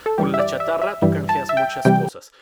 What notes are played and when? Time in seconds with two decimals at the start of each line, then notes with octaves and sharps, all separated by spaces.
0.06 A4
0.18 G2 E3 G3 G4
0.34 E5
0.39 D5
0.60 E5
0.82 E5
1.02 G2 E3 G3
1.29 A5
1.49 E5
1.57 G5
1.85 C3 E3 G3 G5